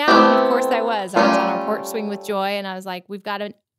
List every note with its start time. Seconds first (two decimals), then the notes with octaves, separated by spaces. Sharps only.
0.08 A3 B3 C4 E4 G4
1.16 G3 A3 C#4 F4